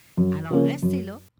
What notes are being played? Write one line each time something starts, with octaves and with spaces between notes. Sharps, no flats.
F#2
C#3 F3 A#3 C#4
F#2